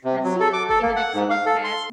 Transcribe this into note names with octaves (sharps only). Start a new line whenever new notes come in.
C3
F#3
A4
D6
A4
A#3
F#5
G#2
F5
A4
C6